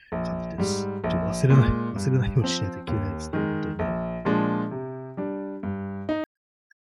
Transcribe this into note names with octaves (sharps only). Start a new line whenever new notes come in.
A#1
G#2 G3
A#1
A#2 G#3
G2
F3 C4
D#2
D#3 G#3
A#1
A#2 F3 G#3 D4
C3
G3 D4
G2
D#4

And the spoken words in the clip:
感じです。ちょっと忘れない、忘れないようにしないといけないですね、この本当にね。